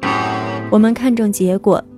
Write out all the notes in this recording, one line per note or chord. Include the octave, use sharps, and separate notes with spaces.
F#2 A2 C4 G4